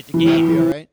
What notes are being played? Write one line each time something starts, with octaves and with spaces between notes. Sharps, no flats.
E3
E3